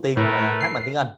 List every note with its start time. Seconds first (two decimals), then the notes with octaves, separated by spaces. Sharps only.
0.17 A2 A3 A#4 B4
0.61 C7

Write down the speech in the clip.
tiên mà hát bằng tiếng Anh.